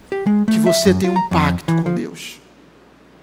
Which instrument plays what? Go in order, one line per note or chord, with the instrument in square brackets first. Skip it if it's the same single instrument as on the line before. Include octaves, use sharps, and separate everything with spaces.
[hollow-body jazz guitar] G4
G#3
A3
E5
F#2
F4
A#5
F2
E3
F3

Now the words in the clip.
que você tem um pacto com Deus